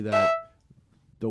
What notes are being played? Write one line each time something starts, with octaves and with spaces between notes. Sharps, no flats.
E5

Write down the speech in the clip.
that the